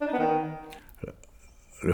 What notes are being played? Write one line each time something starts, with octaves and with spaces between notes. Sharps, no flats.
D4
D#4
B3
D#3